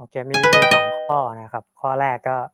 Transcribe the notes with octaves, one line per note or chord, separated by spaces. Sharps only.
G#5
B4
D#5
G5
D#5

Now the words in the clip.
โอเคมีมีสองข้อนะครับ ข้อแรกก็